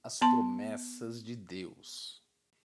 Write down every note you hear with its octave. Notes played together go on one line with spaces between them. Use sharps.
B3 A5 C6